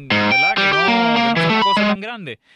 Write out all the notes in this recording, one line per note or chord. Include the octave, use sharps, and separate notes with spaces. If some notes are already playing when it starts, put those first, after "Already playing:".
G#2
G5
G3
G4
A#3
A#3
E3
A3
B5
G#3